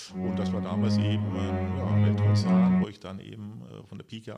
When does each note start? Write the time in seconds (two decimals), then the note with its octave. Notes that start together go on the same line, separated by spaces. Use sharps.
0.12 F#2 F#3
0.70 G#2 G#3
1.28 F#2 F#3
1.87 G#2 G#3
2.17 G#2 G#3
2.46 F#2 F#3